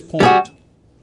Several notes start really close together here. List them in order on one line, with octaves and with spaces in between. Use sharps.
G3 G#4 F#4